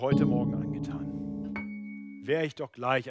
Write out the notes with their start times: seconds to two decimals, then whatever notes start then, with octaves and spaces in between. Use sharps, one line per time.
0.11 A#1 D#2 D3 G#3 C#4
1.56 C#7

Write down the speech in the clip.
heute Morgen angetan? Wäre ich doch gleich